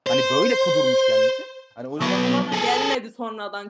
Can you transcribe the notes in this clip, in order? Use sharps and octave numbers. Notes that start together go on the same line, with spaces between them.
C5
F#3 B3
G#4 A4